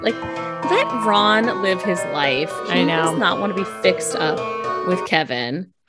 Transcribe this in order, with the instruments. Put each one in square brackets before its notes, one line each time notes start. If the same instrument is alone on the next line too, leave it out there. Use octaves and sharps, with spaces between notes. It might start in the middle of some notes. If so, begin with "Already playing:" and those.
Already playing: [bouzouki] E3
C4
[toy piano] A5
[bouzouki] E3
[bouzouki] A3 [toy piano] A#5
[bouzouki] E3
[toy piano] A#5
[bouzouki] C4
[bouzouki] F#4 [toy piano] A5
[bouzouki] D#4
[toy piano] D#5
[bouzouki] G3
[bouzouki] B3 [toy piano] C#5
[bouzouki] F#4
[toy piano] A4
G#4
[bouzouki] D#4 [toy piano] A#4
[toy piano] A4
[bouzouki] C4 [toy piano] G#4
[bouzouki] A3
[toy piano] A4
[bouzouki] A2
[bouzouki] E3 [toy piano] A#4
[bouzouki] C4 [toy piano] A4
[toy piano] A#4
[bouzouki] A3
[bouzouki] F#4 [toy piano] A4
[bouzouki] D#4 [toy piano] G#4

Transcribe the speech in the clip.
like. Let Ron live his life. He I does not want to be fixed up with Kevin.